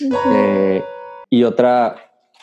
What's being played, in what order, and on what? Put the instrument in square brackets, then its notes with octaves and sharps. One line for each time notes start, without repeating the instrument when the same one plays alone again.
[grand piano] B4 C#5 A#5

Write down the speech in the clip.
Eh, y otra,